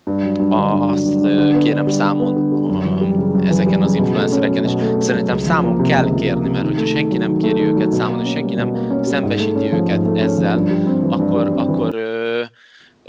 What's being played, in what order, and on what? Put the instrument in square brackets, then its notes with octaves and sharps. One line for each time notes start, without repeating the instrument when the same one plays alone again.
[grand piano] G2
F#3
G2
D3
G2
F#3
G2
D3
D3
B3
D3
G3
D3
B3
D3
G3
F#2
E3
G3
C#3
F#2
E3
G3
C#3
B2
A3
C#4
F#3
B2
A3
C#4
F#3
C#2
F3
A#3
C3
C#2
F3
A#3
C3
D#3
A3
D#3
F#3
D#3
A3
D#3
F#3
B2
A#3
C#4
G3
B2
A#3
C#4
G3
G#2
A3
C#4
F3
G#2
A3
C#4
F3
G2
G3
C4
E3
G2
G3
C4
E3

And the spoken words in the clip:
a, azt kérem számon a, ezeken az influencereken is. Szerintem számon kell kérni, mert hogyha senki nem kéri őket számon, és senki nem szembesíti őket ezzel, akkor, akkor ö,